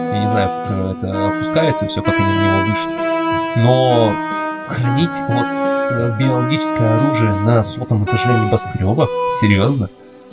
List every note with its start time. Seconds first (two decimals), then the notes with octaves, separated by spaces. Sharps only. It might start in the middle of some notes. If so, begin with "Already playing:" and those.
Already playing: B3
1.12 D#4
2.05 E4
2.97 E4
3.90 D#4
4.83 C#4
5.29 C#4
6.22 D#4
8.07 F#4
8.99 B4